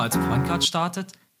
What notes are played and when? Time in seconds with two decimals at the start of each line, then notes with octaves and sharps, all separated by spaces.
0.12 E2 C#3 F#3
0.48 C#3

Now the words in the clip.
als Point Guard startet.